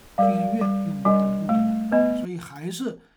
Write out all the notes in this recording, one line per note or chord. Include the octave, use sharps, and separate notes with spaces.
G3 A#4 D5 F5
G3
G3 D4 F#4 A#4 D#5 G#5
A3
B3 B4 D#5 G#5 B5